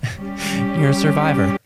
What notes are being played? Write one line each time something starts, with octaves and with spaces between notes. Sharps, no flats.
G3 C#4 G4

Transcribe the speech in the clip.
You're a survivor.